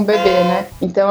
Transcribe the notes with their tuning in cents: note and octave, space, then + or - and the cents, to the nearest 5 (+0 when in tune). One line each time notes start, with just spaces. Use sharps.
F4 +0 C5 -35 F5 +0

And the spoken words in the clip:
o bebê, né? Então